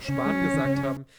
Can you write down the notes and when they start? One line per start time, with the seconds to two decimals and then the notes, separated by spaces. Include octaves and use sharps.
0.08 C#3 C#4
0.25 G#3
0.41 F#3
0.54 D#3
0.65 C#3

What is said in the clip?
Spahn gesagt haben,